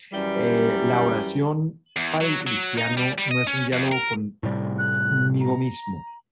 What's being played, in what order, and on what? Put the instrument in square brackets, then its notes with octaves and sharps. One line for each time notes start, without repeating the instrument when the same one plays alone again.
[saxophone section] F#2 E3 G3
[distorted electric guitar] E2
F#3
F#3
D#4
G3
G3
D#5
C#4
F2
A#4
[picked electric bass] A2 C3 G3
[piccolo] F#6
A#5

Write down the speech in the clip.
Eh, la oración para el cristiano no es un diálogo conmigo mismo,